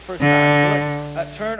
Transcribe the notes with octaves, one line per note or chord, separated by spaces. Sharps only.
D3